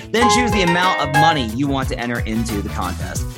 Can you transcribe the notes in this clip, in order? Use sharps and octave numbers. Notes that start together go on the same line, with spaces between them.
G#4 C6
C5
A#5
D#4
C5 G#5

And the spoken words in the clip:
Then choose the amount of money you want to enter into the contest.